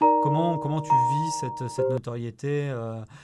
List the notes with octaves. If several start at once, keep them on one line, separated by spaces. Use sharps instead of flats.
D#4 A#4 D5 A#5
A#5
G4 C5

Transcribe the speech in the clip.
comment comment tu vis cette, cette notoriété euh,